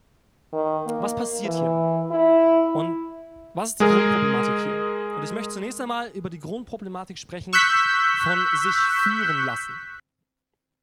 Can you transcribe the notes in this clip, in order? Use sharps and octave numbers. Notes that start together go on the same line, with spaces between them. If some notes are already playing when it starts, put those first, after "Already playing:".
D#3
A#3
E3
E4
G#3 G#4 A#4
C#6 E6 F#6 G6 B6